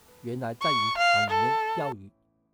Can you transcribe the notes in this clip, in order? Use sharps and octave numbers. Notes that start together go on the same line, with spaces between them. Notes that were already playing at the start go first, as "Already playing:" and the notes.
C#6
F5
A4